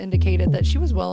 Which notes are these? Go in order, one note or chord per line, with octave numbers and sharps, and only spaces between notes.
E2
C#3
D2